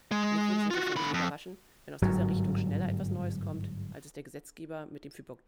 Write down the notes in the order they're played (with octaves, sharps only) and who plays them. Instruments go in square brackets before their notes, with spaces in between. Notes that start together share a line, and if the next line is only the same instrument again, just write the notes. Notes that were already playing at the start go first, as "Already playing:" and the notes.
[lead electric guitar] G#3
F4 F#4
D3 B5
F2
[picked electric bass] G1 G#2 F#3